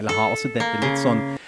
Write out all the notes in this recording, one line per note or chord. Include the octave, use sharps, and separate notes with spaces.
A4
A#3
C#3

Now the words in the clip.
Eller har også dette litt sånn,